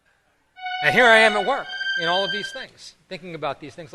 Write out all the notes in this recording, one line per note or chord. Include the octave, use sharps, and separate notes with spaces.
F#5
G6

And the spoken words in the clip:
And here I am at work in all of these things, thinking about these things.